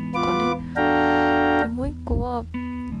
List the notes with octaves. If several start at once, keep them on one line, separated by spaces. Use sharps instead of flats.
B3 F4 B4 D6
D4 F#4 A4 F5 G5 A#5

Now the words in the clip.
かね。でもう一個は